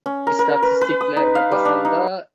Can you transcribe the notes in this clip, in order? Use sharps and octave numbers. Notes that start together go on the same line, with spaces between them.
C#4
A#4
A#4
B4
B4
D#6
D#4
F5
G3
D4
D#4